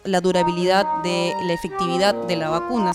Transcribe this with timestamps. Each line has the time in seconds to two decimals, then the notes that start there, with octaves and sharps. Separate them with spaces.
0.32 D#4
0.56 F#3
0.80 D#4
1.02 G3
1.28 A#5
1.70 G4
1.84 C4
1.99 A#2
2.44 F4
2.76 D#4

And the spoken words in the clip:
la durabilidad de la efectividad de la vacuna.